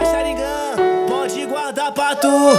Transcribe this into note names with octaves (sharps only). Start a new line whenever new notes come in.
E4
F#4